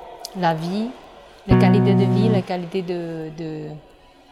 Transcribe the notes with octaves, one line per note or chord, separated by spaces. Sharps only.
B2 F#3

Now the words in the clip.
la vie, la qualité de vie, la qualité de.